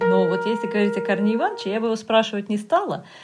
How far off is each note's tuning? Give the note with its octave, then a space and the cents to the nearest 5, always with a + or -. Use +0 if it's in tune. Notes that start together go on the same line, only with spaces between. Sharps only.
A#4 +10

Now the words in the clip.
Но вот если говорить о Корне Ивановиче, я бы его спрашивать не стала.